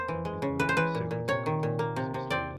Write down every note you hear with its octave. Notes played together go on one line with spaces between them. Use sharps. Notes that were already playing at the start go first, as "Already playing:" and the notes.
Already playing: A#3 C5
E3
G#3
C#3
E3 B4
C5
E3 B4
A#2
A#2
C3 C#5
D#3
A#2
A#3
C3
C3
C4 D5